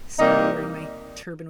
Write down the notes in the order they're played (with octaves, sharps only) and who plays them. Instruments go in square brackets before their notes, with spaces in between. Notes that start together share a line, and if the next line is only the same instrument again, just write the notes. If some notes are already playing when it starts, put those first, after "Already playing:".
[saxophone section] C3 G3 A#3 D#4